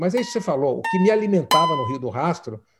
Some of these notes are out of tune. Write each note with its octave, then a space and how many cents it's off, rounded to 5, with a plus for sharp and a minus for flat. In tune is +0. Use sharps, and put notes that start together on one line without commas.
A#5 +45
A#5 -45
B5 +40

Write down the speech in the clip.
Mas é isso que você falou. O que me alimentava no Rio do Rastro